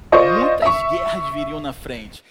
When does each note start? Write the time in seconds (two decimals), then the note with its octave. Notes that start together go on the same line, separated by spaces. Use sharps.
0.12 F4 C5 D5 D#5 C#6
0.62 E5 C#6